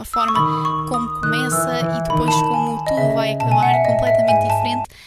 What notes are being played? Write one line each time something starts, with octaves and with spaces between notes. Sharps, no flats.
E6
D#6
C#6
D#3 B5
C#6
D#6
D#3 F#6
E3 E6
E3
D#3 B5
A5
B5
G#5
D#5
C#3 E5
B2 A5
G#5
F#5
E5
A2 D#5
E5
G#2 G#5
A5